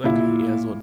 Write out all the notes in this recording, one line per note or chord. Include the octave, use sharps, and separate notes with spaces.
A#2 E4